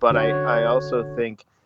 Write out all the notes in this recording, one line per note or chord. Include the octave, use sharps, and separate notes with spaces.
D3 F#4 C#5